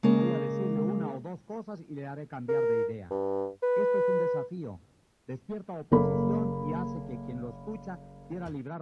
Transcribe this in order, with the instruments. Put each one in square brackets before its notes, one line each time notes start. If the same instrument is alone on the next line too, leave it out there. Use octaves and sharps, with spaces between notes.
[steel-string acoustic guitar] C#3 A#3 [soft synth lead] G#3
[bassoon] A#4
G2
B4
[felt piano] F#1 A#3 A4 B5